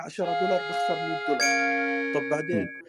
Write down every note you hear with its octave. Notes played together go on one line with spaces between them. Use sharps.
G#4 F5
C#4 A#4 G#6 C#7 D7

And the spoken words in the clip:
10 دولار بخسر 100 دولار. طب بعدين.